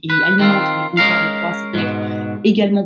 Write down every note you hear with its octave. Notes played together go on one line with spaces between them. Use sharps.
B4
D#3 C4 F4
G#3 C#4 A#4 F5
G#2 B2